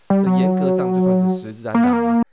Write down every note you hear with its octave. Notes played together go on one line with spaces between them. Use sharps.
G3
F#3
A#3
B3
A#3